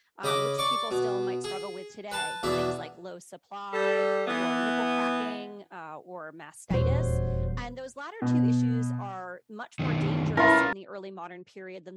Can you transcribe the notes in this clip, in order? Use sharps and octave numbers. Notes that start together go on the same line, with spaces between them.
C#3 D#5 B5 D6
D5 C#6 D6
B2
G#4
B4 A5
E2 B2 D4 E5
G3 A4
E3 B3
D#1 E2 F#3 C5
B2
F#2 D3 D#3
C#4 E4 F4 A#4 B4